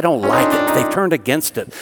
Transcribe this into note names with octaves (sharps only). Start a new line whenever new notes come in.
C4 C#4 F4 A4
D#4
D4
D4
D#4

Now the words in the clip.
don't like it. They've turned against it.